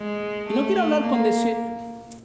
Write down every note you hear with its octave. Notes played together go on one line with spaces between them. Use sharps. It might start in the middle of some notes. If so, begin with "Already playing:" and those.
Already playing: G#3
A3
A#3